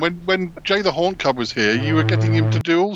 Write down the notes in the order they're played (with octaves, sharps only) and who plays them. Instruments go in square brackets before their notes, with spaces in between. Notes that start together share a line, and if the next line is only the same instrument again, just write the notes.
[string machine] A2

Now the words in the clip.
When when Jay the Horn Cub was here, you were getting him to do all